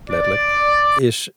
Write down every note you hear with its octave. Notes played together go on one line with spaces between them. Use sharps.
D5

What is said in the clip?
letterlijk, is